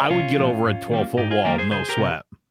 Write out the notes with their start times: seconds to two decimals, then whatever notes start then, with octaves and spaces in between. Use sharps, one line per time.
0.10 C2 C#4 F4
0.37 A#2 F3
0.64 G#2
0.91 D#3 G3 A#3
1.17 G#2 D#4 G4
1.31 F4 G#4
1.45 D#3 G3 A#3 G4 A#4
1.58 G#4 C5
1.71 C#2 G#4 C5
1.89 G4 A#4
1.98 C3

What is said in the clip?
I would get over a 12 foot wall, no sweat.